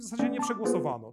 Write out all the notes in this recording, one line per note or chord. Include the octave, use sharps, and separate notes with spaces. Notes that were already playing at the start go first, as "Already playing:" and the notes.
A3 B3 C#4 D5
A5 D6
A#3 B3 F4 G#4 B4 C5